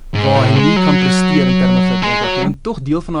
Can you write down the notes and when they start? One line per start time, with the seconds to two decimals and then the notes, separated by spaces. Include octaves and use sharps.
0.14 G#2
0.35 A2
0.56 G#3
0.76 F#3
2.02 G#3
2.23 F#3